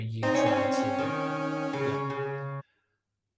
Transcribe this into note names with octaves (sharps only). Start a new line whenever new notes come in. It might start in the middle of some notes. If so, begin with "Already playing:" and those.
C4 D#4
C#4
C4 C#4
C#4
D#3
C#3
C#3